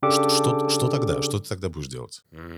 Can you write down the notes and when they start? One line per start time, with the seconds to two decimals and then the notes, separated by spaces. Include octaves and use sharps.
0.03 C#3 D4 G4 A4 D6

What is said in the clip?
Что, что, что тогда? Что ты тогда будешь делать?